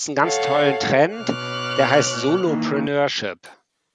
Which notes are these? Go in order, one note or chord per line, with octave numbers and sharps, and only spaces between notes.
A4 C#5 F5 F#5
B2 C#5 D6 F6 F#6
D#3 E3 A#3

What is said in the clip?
es einen ganz tollen Trend, der heißt Solopreneurship.